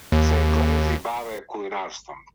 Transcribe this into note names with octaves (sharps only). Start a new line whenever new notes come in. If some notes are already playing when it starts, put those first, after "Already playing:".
D#2